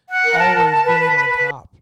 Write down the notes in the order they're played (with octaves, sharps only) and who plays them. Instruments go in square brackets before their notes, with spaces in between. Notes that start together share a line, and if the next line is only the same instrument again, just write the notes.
[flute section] F#5
A#4
A5
A5
A5
B4
B4
B4
B4